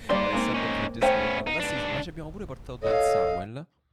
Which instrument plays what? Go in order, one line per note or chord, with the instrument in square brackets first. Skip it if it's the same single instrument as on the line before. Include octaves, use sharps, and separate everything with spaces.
[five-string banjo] G3 A#3 D5 [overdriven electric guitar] D#4 C6
[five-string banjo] G#3 A#3 C4
[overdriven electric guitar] C#4 D#4
[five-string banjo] A3 C5 G5 [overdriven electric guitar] B3 C#4
[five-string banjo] B3 [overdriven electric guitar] D#4
[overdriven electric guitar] G#2 D4
[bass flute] A4 [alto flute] C#5 [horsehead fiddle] D#5 F5